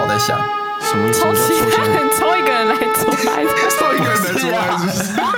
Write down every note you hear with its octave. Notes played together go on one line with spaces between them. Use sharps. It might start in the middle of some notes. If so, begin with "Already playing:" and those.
Already playing: G#4
A4
C#5
D#5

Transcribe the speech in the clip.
我在想，什么意思？抽其他人，抽一个人来做爱， 抽一个人来做爱，是不是？